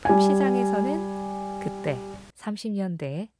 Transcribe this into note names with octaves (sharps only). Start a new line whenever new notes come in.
G3 G#5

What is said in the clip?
팝 시장에서는 그때 30년대에